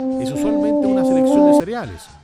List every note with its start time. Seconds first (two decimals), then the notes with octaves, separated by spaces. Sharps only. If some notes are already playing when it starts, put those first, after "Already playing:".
Already playing: C4
0.32 D4
0.81 C4
1.30 D4